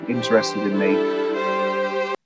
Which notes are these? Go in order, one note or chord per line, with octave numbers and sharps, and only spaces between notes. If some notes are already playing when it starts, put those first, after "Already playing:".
Already playing: E3 G3 D4
G4 C5
G3 D4 E4 A4
G4 C5